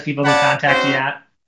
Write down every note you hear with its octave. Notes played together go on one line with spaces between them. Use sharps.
C#5 D5 F5 F#5 A5 B5
C4 C#4 D#4 F#4 C5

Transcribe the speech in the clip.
people can contact you at?